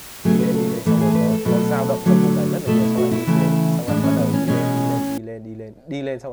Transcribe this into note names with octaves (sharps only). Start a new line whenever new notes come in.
C#3 F#3 A3 G#4
B4
A4
B4
A2 E3 A3 A4
G#4
B4
A4
B2 F#3 A3 A4
D3 F#3 A3
B2 A3 A4
E4
F#4
E4
C#3 E3 A3
A2 E3 G#3 D4
C#4
B3
C#4
B2 G#3 C#4